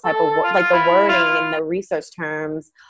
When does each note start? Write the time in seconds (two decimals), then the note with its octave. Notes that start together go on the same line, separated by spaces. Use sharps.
0.05 A4
0.44 F4
0.73 E4
1.09 F4